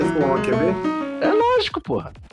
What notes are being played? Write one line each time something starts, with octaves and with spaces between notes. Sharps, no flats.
F#3
E3
F#3
G#3
A3
F#3
D#4
C#4
D#4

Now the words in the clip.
Você quer ver? É lógico, porra.